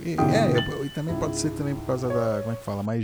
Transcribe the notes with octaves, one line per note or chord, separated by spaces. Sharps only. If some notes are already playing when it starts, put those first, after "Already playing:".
B1 G#2 D3 E3 G5 D#6
A6 F#7
C#2 G#2 E4
C#5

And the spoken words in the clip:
E, é, e também pode ser também por causa da. Como é que fala? Mais